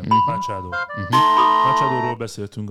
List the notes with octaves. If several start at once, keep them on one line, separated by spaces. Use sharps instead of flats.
B5
C5 F5 C6
D5
A3 D#4 A#5 C6
B5 D6 D#6